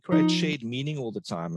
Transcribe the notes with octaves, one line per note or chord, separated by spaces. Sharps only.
F3 D#4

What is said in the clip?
create shared meaning all the time.